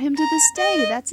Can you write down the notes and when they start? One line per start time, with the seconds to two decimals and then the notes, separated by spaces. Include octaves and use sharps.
0.17 A#5
0.57 D#5